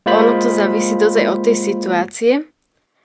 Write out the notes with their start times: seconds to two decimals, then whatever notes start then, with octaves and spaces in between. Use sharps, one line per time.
0.06 G#3 A#3 F4 C5 B5 B6